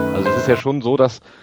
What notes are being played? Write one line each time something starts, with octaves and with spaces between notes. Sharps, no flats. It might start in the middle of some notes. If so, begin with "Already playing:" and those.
Already playing: F#2 D#3 A3 B4
C5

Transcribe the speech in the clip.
Also es ist ja schon so, dass